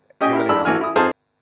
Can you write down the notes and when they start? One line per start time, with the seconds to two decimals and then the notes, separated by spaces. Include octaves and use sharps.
0.21 C#4 G4 D#5 G5 G#5 D#6
0.33 E4 G4 A#4
0.49 A1 G#3 D4 B5 E6
0.65 A1 E3 F#4 G#5 F6
0.81 E4 D#6
0.96 F2 D#4 G#4 C5 F5 A5